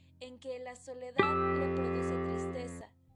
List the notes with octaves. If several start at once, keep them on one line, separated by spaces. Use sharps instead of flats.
F2 G4 E6